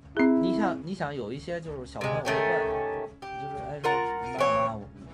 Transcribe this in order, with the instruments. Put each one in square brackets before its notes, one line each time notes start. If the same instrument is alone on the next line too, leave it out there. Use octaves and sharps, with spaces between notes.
[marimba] C4 G#4 [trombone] E4
[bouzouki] C3 G#3
D#3 A3 C#4 G4
G4
F4 A#4 F#5 A#5
E3 C4 C#5